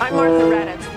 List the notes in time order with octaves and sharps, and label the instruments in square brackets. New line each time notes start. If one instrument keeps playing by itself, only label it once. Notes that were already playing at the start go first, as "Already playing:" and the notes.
[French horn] E3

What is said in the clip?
I'm Martha Raddatz.